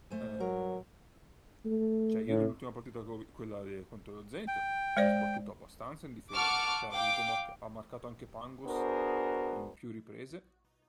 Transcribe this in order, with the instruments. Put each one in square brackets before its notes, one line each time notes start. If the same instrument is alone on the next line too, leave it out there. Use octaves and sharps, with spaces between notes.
[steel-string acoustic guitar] A3 C5 G#5
[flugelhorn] F#3 [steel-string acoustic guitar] A#4
[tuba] A3
A2
[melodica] G5
[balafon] G#3 C5 D5
[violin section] F#5 A5 C#6 D6 F6
F5 G5 D6
[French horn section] B3 D4 F#4 G#4 A#4 C5